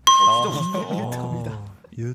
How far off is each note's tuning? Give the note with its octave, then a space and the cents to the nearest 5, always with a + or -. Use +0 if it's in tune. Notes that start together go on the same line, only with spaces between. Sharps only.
C6 +35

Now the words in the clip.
네. 어, 진짜 아. 멋있다.